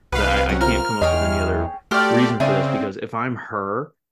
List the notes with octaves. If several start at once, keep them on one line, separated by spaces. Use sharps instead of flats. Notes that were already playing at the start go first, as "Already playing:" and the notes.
C2 B4 F5 F#5
F#3 C#4 F#5
F4 A#4 C5 F6
E2 G#4 C#5 D#5 G5
A3 F#4 G4 C5 D5 G5 F6
C#3 C4 C#4 G#4 D5 E5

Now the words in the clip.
That I, I can't come up with any other reason for this because if i'm her